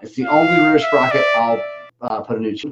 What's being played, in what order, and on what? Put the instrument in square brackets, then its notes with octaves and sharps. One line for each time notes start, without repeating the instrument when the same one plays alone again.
[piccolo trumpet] F5
E5
D5